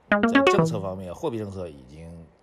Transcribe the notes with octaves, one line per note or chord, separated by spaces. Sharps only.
G#3
A#3
C#4
F#4
E3